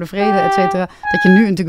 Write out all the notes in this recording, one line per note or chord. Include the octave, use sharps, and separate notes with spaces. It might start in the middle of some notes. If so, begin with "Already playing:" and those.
G4
G#5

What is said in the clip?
de vrede, et cetera. Dat je nu natuurlijk